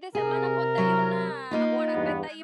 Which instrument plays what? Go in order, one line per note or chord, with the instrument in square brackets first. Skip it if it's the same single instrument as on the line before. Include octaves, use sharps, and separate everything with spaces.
[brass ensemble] C3 A#4 [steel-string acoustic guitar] G#4
[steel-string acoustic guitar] F#3
A#3 D#4 F4
[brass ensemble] E2 G2 B3